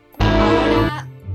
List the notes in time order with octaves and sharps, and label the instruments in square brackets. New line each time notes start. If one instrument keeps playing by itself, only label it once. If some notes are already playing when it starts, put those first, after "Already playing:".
[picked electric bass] G#1 [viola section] D4 E4 A#4